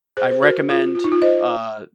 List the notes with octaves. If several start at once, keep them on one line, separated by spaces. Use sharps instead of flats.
G#4 C5
C5
F#4 A#4
F4
F4
D#4
F4
C5 D#5